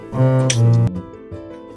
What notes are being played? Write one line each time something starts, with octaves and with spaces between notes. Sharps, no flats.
C3
A#2